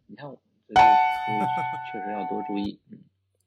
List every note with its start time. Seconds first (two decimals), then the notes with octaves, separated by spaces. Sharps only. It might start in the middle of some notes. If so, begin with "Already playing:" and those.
0.76 F#5 A5